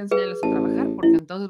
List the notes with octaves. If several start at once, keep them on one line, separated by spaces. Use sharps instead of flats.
G#4 B4
A1 A5
A1 E4